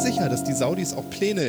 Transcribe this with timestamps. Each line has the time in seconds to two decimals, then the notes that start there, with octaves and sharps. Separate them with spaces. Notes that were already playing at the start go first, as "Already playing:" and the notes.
Already playing: F#2 C#3 F#3 B3 E4 E5 F5
0.17 F5
0.46 E5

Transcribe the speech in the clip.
sicher, dass die Saudis auch Pläne